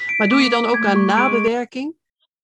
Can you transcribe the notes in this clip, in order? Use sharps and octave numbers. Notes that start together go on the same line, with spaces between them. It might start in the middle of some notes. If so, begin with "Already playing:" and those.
Already playing: B6
D7
A#3 D6
D6
A3 G#6
C#6
G#3 D7